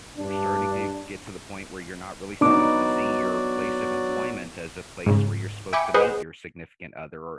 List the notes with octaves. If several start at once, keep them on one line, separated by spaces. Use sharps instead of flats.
G2 D4
F#3 B3 D4 D#4 F#4 D5 D6
G#2 C#3
E5 G5 G#5 B5 D6 C#7
G#4 B4 C5 D#5 F#5